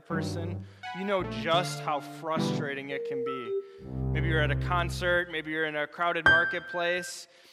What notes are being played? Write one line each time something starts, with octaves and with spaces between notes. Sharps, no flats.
G2 D#3 F#3
F#5 G#5 B5
A#1 A3
D3 F5
B2 D3 E3 G3 B3
A#4
E6
G4
C2
G6